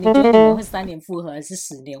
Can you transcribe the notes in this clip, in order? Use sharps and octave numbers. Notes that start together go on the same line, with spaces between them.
A3
C#4
A#3
A3